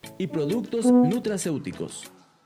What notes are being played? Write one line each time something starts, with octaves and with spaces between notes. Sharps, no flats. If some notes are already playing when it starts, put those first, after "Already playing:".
D4
B3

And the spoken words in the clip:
y productos nutracéuticos.